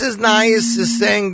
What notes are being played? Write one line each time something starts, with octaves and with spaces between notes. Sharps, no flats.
A#3
A#3